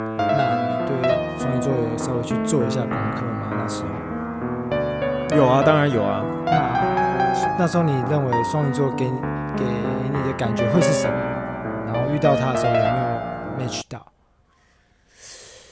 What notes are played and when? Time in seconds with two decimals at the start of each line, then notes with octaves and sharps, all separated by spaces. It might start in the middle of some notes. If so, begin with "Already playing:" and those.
Already playing: A2
0.19 G#2 F5
0.29 E5
0.39 F5
0.49 B3
0.80 F3
1.04 E5
1.09 D#2 D#5
1.40 B3
1.70 D#3
2.00 F2
2.31 A3
2.60 C3
2.91 G#1
3.21 G#1
3.51 G#2
3.81 E2
4.11 A#3
4.41 B2
4.71 D2 D5
5.02 B3 C#5
5.32 D3 D#5
5.62 G2 E5
5.92 B3
6.22 E3
6.47 F5
6.52 C2 F#5
6.75 G5
6.82 F#3
6.97 G#5
7.13 C3
7.20 G5
7.43 G#1 G#5
7.73 G#1
8.03 G2
8.32 F2 A#5
8.63 B3
8.93 D3
9.23 D2
9.54 G#3
9.84 C3
10.14 F2
10.44 G#3
10.59 D5
10.74 C3
10.82 C#5
11.04 B1 D5
11.34 B1
11.65 A2
11.94 B1 D5
12.25 A#3 D#5
12.54 A#2 E5
12.64 F5
12.75 E5
12.85 A#1 F5
13.15 A#1
13.45 G#2